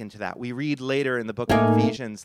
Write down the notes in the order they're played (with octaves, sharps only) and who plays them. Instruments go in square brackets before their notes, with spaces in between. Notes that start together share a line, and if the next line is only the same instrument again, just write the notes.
[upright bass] A2 [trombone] A3 [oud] A#3 D#4 [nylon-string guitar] E5 G#5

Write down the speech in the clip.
into that. We read later in the book of Ephesians